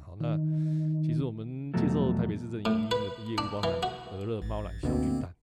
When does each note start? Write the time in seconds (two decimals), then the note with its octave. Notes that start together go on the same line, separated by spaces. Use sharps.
0.20 D#3
1.74 E2 B2 F3 F#3 A3
2.65 A2
2.91 B4
3.38 D4
3.63 E3
3.83 F#4
4.42 A1
4.83 D2 B2 D3 A#3 C4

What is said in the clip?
好，那其实我们接受台北市政营运的业务，包含鹅乐、猫缆、小巨蛋。